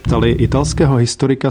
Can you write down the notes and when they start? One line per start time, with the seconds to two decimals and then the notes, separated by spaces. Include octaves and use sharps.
0.06 A#1 D#2 D3 E3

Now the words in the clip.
ptali italského historika